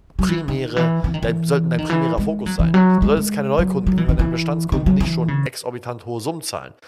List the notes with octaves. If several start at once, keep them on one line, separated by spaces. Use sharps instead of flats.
F#3
E3
D#3
E3
E3
D#3
E3
D#3
E3
G#3
F#3
E3
F#3
G#3
G#3
F#3
F#3
E3
D#3
E3
D#3
F#3
E3
C#3